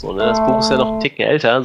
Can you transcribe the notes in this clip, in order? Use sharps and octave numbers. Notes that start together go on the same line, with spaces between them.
A3 C6